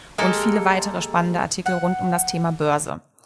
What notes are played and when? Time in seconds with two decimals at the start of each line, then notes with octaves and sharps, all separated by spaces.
0.18 G#3 A#3 G4 A4
1.66 F#5